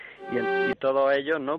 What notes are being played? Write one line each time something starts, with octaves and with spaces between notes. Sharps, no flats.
F#3 C#4 G4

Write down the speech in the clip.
y, y todos ellos, ¿no?